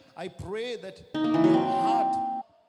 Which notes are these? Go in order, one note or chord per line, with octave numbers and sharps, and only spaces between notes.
D#4
A#3
E3
F#3
C4